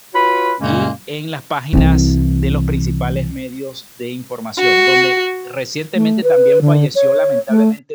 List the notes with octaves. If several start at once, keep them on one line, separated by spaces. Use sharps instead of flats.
F4 F#4 B4 C#5 B5
F#2 A#2 C#3 G#3 A#3 C#4
C2 E3
F#4
A3
B4
D3
C#5
A3